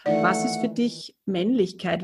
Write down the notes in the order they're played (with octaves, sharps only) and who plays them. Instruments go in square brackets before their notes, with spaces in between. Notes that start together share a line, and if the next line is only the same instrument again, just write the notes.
[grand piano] D#3 E3 F4 [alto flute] A3 [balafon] D5 [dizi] F#5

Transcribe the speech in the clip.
was ist für dich Männlichkeit?